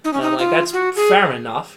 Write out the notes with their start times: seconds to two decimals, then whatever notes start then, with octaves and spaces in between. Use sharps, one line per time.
0.04 D#4
0.13 C#4
0.22 D#4
0.39 F4
0.73 F#4
0.96 G#4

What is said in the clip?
And I'm like, that's fair enough.